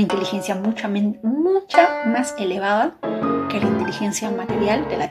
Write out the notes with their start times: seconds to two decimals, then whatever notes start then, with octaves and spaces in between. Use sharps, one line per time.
0.10 F#3
1.74 D4
3.03 F3 A3 D#4 E4 G#4 C#5
3.21 F#1 F#2 C#3 A#3 D#6
3.62 F#2 A2 G3 F4 G4 B4
3.81 A5 G6
4.24 A#3
4.49 C#2 A#2 C#3 A3 B3 A#5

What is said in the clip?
inteligencia mucha, mucha más elevada que la inteligencia material de la